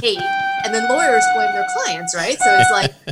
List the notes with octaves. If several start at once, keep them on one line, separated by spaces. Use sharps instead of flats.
G5
F#5
F#5